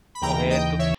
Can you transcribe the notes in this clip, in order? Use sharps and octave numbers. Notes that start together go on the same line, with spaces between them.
B5
D#2 C#3 E3 G5 A#5
D#5 G5
C#5 E5